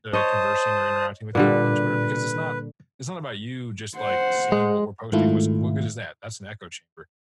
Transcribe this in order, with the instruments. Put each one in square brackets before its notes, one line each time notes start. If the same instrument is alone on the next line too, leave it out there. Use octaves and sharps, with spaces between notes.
[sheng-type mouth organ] C5 A5 D#6 [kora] C#5 D#5
[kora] A#2 D3 G3 [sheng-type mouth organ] B4
[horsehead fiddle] C5 F#5
[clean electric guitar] G#3
[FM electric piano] G#2 D#3 A3 E4 F4